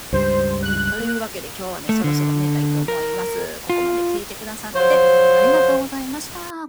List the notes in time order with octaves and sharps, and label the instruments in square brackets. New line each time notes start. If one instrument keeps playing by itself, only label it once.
[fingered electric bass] C#2 G2 G3 [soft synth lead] C5
[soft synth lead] F#6
[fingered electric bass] A#3
[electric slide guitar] A3
D3
A#4
F4
[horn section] F3 F#3 C5